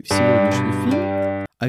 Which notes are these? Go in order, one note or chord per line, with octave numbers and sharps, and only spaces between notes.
G2 G3
B2
G3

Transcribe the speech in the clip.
в сегодняшний фильм, а